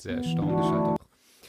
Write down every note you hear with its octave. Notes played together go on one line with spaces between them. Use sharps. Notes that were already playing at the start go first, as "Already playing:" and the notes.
B3
E3
D3 D4
F#4
A3 E4
D4
A3